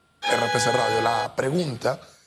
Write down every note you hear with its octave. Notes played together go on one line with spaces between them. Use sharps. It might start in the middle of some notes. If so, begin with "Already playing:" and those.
B4 G#5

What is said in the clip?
RPC Radio, la pregunta